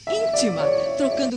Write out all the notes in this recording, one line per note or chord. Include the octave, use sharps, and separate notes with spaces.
E5
D5
C#5
E5
D5